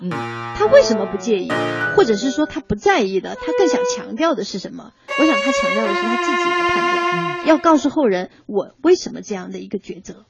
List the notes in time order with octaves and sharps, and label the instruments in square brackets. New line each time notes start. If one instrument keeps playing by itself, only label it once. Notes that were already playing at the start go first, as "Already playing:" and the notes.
[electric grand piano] A#2
[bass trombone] A3
F#3
[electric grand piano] A#2 D3 D#5 [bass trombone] F3
[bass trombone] E2 [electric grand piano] F#6
[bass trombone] G3
[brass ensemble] B4
[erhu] C#5
F4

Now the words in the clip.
嗯，他为什么不介意，或者是说他不在意的？他更想强调的是什么？我想他强调的是他自己的判断。嗯，要告诉后人我为什么这样的一个抉择。